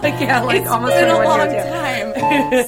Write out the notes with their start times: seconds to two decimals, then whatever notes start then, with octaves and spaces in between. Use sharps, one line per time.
0.02 B2 F3
0.87 C#5 D#5 F5
2.19 D3 A5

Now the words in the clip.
like, yeah, like it's almost been a long years, yeah. time.